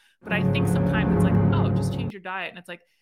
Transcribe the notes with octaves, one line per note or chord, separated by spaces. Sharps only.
G#1 D2 G2 C#3 F3 F#3